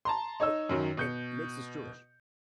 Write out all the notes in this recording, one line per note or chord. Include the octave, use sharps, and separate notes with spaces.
A5 A#5 C6
D#4 C#5 D#5 E6
F#2 D#3 F#3
B2 G6 C#7